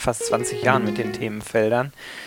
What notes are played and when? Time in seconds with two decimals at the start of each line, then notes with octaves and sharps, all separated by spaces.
0.21 A#4
0.30 G#4
0.40 F#4
0.50 G#4
0.63 A#2 G#3 F4
0.74 F#4
0.86 F4
0.98 F4
1.04 F#4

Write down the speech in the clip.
fast 20 Jahren mit den Themenfeldern.